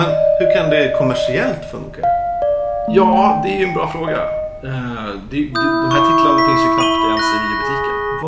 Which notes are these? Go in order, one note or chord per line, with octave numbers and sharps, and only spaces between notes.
D5 D#5
F5
D5
A3
G5
C#7
D#5
E4 D#6 G6
C#6
B6
B5 D#7 G7
F#6 A#6
G#4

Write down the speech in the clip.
Men hur kan det kommersiellt funka? Ja, det är ju en bra fråga. Eh, det, det, de här titlarna finns ju knappt ens i videobutiken.